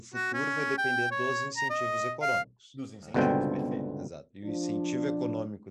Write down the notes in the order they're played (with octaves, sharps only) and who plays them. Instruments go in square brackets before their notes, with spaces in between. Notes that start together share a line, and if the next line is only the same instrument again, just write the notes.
[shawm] F#4
C#4
G5
C#5
A#5
D#5
F5
[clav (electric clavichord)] G1 C#2 B2 D3 C4 G5
[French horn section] F3 D4